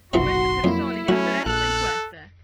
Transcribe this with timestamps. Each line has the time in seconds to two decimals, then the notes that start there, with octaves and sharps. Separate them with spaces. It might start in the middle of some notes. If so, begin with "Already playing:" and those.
0.13 F#1 B1 C3 E3 F3 F#4 C6
0.64 F2 F#3 A#3 E4
1.08 F#3 A3 C#4 F#4
1.46 A#1 A4 F#6